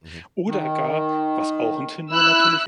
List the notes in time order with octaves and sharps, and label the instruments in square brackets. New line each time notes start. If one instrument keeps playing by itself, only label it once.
[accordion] D#3
[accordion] E4 [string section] E6 F#6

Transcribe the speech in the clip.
mhm. oder gar, was auch ein Tenor natürlich